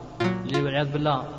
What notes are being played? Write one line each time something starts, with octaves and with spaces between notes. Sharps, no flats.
A#2 F#3 F4
F4